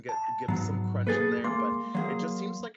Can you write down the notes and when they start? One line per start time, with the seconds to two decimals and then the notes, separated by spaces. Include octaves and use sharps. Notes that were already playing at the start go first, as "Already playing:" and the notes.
0.09 A5
0.48 G#2 F#3 B3
1.07 A#3 G#4 A4 B4 A6
1.44 G#3 A#3 C6
1.95 F#3 A#3 G#4